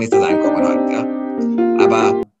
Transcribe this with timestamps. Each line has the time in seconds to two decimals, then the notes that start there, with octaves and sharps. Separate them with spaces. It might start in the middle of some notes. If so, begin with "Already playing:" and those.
0.12 G4
0.29 D#4
0.44 D4
0.59 C4
0.75 C4
1.38 A#3
1.58 F4
1.80 G4
2.01 G4